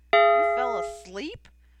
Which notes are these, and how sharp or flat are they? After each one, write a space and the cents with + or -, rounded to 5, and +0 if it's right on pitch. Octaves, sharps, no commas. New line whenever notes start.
G#4 +0 F5 -45